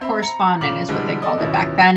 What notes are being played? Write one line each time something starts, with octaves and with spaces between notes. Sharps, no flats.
C4 E5 B5
A#5 C#7
A#2 C#3 D6 F#7
B2 D3 E3 F3 G3 G#3
A4 D5 D#5
D1 G#1 B2 C#4 E4 F4